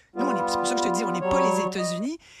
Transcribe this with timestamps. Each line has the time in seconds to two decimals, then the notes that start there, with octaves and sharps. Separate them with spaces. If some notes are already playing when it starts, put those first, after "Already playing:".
0.16 G3 B3 F4
1.21 F#3 G3 C#5
1.79 D#5